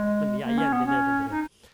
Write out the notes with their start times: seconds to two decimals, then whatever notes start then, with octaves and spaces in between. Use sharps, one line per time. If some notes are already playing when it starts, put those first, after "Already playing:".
Already playing: G#3
0.43 A#3
0.57 C#4
0.72 B3
0.86 C#4
1.30 D#4